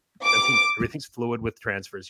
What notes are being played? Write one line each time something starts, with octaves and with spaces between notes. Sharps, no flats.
D6